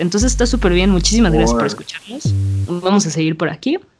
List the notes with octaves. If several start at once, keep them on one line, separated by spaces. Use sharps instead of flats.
G1
G2